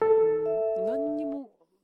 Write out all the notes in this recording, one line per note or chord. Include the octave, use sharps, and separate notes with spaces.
A4
E5